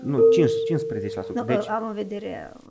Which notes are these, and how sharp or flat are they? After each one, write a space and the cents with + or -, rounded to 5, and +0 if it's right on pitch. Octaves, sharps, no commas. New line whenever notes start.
A#4 -45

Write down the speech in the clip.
Nu, 5, 15%. Nu, deci, am în vedere